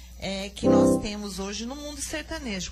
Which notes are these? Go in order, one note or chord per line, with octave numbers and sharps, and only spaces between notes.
G2 E3 G3 C4